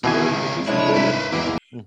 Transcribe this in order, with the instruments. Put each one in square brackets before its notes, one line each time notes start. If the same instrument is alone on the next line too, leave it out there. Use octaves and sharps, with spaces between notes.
[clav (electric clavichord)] B2 E3 G#5 [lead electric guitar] C4 G#4
[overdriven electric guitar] C#2
[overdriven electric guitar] C2 E4 [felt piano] G#3 C4 D4 [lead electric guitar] C#5
[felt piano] G#1 [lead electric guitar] B4 C5
[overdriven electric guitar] E2 [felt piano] G#3 B3 E4 [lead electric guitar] A#3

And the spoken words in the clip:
äh, wissen wollen. Hm.